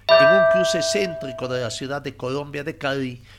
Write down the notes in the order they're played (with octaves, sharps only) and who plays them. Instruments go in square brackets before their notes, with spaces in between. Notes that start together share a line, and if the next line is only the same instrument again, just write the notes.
[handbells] E5 [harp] B5 D6 G6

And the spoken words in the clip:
en un cruce céntrico de la ciudad de Colombia de Cali,